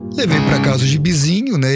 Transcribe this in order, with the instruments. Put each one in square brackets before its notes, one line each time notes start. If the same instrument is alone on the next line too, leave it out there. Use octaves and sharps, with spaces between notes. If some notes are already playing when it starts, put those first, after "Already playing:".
Already playing: [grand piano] G2 A#2
[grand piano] G#2 [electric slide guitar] C#3 G#3 C#4 G#4
[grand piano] G2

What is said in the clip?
Levei para casa o gibizinho, né?